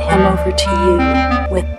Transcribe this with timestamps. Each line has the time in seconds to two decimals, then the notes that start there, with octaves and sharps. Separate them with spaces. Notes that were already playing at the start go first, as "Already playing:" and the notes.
0.08 E3
0.16 F3
0.66 G3
0.98 C4
1.14 C4
1.30 B3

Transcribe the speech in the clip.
him over to you with